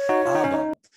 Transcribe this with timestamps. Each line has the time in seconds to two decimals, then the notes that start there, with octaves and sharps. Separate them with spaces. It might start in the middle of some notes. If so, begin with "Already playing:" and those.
Already playing: C#5
0.09 D#4 F#4
0.26 F4
0.35 D#4
0.44 C#4
0.54 D#4